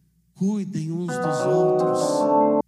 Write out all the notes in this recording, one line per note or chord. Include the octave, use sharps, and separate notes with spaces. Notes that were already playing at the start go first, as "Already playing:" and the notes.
B3
D#3
F#3
D#5
C4
D3
A3
C5